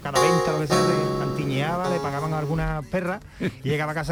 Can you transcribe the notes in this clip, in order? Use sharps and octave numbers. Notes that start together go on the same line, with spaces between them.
C4 F#4 G#4 A#4 C5
C#2 F#3 D#4 E4 C#6
C#3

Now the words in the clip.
cada venta, lo que sea, se cantiñeaba, le pagaban algunas perras y llegaba a casa